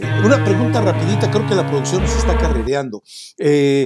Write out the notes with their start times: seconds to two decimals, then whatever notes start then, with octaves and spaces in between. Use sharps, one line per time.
0.03 A2 D#3
0.95 C#3 G#3
1.99 C2 A3 A#3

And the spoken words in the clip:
una pregunta rapidita, creo que la producción nos está carrereando.